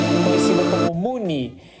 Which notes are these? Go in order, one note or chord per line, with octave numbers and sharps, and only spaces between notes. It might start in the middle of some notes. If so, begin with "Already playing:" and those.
Already playing: A2 F3 A3 D4 E6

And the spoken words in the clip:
conhecida como MUNI,